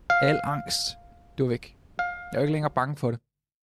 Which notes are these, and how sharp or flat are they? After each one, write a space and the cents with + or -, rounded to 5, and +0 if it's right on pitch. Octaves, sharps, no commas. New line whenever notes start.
F5 +0
F5 +20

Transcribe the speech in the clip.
al angst, det var væk. Jeg var ikke længere bange for det.